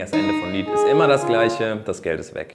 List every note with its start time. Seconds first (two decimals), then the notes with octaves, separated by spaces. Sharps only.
0.13 D#4
0.68 G#4
1.21 F4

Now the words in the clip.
Das Ende von Lied ist immer das gleiche, das Geld ist weg.